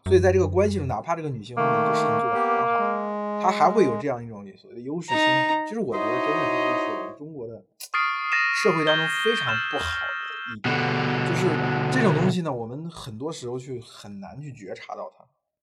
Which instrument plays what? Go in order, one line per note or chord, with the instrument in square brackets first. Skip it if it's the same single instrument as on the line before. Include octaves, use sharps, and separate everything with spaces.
[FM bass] F#2
[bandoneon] D#3 A3 [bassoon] A#3
[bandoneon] B3 G4
G#3
[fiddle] D#4 A#5
[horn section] D#4 E4 F#4 C5 C#5 D#5
[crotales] C#6 D#6 F6 A6 C7 D7
D#6 A6 A#6 C7 D#7 E7
G6 G#6 G7
E6 F6 G6 A6 E7
[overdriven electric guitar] B2 D3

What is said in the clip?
所以在这个关系中，哪怕这个女性后面做事情做得很好，她还会有这样一种所谓的优势心理。其实我觉得，真的这就是我们中国的。社会当中非常不好的一点，就是这种东西呢，我们很多时候去很难去觉察到它。